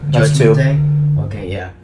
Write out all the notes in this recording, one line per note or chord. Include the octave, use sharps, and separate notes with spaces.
D3
G2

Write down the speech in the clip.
That's Judgment two. Day? Okay, yeah.